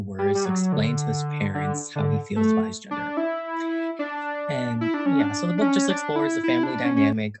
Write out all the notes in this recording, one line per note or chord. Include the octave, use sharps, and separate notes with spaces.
G3
G3
F#3
D3
D3
D3
A3
D4
E4
D4
E4
D4
C#4
D4
D4
C#4
D4
E4
E4
D4
C#4
C#4